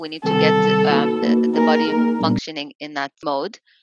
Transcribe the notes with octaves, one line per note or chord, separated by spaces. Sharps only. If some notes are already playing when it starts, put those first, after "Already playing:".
C3 D#3 G3 C4 A4
C3 D#3 G3 C4
A#3 D#4 F#4 B4
A#3 D#4 F#4 B4
A#3 D#4 G#4 A#4
A#3 D#4 G#4
A#2 G3 B3 D4